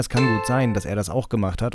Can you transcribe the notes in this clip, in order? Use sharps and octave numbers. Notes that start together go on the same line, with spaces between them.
A4 C5 A5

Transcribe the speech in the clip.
Es kann gut sein, dass er das auch gemacht hat.